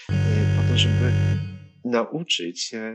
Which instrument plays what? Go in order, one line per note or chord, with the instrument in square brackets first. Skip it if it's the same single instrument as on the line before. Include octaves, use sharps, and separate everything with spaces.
[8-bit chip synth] G2 D3 F#3